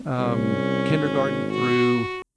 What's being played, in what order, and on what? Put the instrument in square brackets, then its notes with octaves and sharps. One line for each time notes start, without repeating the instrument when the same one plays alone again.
[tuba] C2 [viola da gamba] C#4
[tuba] G#1
[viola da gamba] F#4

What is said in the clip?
Um, kindergarten through